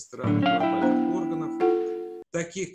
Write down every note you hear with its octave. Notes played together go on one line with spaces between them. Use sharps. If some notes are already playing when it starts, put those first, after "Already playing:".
A2 D3 F#3 D4
C#4 F5
E4 E5 G5
B3 D4 C5
F4 A4 F#5